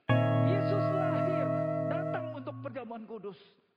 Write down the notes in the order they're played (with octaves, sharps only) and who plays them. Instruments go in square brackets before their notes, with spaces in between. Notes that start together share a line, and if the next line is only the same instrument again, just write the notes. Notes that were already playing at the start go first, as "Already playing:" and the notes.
[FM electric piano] A#2 C4 C#6 [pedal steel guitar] D#3 C#5 G#5 [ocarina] D#5 [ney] E5